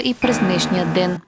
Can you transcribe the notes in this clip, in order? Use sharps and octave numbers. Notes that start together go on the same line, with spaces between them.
G1 D#2 B3 D#4 D7 D#7